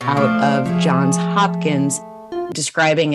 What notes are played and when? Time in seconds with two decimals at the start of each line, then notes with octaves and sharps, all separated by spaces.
0.01 B2
0.17 F3 A3 D4
0.66 F3 A3 G#4
2.32 F4